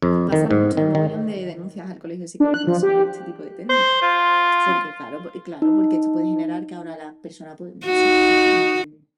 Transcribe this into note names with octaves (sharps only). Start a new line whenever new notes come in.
F2
D#3
G#2
D#3
D#3
D4
F#6
F3
G4
C5
F4
D#4
D#4 F#4